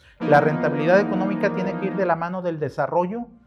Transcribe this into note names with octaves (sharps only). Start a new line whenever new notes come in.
E3 F3 A#3 B3 D#4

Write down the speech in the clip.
La rentabilidad económica tiene que ir de la mano del desarrollo